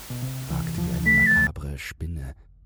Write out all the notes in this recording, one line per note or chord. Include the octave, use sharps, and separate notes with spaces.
B2
C3
E3
F3
A3 B6
A6